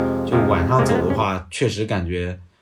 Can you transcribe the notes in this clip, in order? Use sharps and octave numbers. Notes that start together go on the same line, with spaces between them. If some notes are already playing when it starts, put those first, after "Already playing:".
Already playing: F2 C3 F3 G#3
F2 C3 F3 G#3
F2 C3 F3 G#3 A#3
A#3
B3
C#4